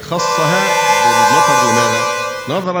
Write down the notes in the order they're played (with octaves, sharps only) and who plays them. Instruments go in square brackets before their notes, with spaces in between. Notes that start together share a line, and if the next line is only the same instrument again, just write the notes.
[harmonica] B4 C5 D5 [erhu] A5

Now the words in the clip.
خصها بالمطر لماذا؟ نظرا